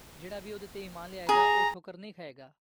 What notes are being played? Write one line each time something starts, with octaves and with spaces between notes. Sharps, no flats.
G#4 A#5